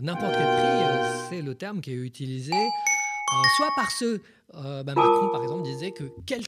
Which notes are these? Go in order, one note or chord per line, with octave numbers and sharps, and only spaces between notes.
B2 A#3 D#4 F4 G4 G5
G#5
C#7
C#6
A#6
F4 A#4 G#5 A5 D6 D#6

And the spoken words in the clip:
n'importe quel prix, euh, c'est le terme qui est utilisé, euh, soit par ceux, euh, ben Macron par exemple disait que quel